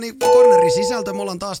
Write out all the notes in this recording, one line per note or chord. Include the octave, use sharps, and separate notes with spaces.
B4 G#5 A5